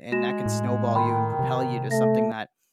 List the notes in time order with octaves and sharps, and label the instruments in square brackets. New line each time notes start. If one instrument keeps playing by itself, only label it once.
[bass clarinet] G#3 [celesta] F#4 A#6 E7
[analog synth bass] A2
[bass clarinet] D#3 [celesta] G5 B5 C6
[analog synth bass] C3
[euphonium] A3 [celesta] A#6